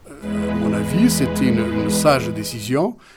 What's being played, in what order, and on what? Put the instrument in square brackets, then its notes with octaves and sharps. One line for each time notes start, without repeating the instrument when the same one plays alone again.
[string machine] E2 G#3 B4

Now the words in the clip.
mon avis, c'était une, sage décision